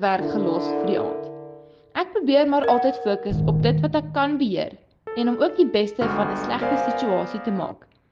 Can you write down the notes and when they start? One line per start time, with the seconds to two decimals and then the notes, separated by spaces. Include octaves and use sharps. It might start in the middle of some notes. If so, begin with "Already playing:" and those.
0.20 D3 E4 A#4
2.64 A#4 F#5
3.31 D#1 G#2 D#3
5.07 A4
6.01 G1 D3 G#3 F#4 F6
6.61 B3 A#4 C5 D5 F5 G#5